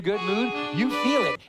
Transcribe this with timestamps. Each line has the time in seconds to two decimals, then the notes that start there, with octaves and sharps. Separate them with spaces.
0.13 F#4 G#4
0.54 D4
0.90 B4 D5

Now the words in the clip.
good mood, you feel it.